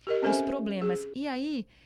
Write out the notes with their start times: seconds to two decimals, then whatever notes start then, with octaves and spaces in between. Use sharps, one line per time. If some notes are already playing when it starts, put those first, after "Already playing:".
0.07 G4 A#4 D#5
0.22 C4 C#4 A4 C5 E5 G#5
0.82 G#4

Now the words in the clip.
os problemas. E aí,